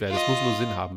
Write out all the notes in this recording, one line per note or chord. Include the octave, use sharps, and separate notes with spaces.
F4 D#5